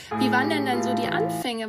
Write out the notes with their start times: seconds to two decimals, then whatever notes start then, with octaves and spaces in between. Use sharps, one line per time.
0.11 A2 G#4
0.42 A2 G4
0.73 A2 F4
1.04 E3 F4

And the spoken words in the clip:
Wie waren denn dann so die Anfänge?